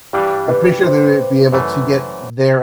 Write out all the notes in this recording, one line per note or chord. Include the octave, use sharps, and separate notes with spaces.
G2 E3 G3 D4 G4
B4
C5
F#2 E3 A3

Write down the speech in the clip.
I'm pretty sure they would be able to get there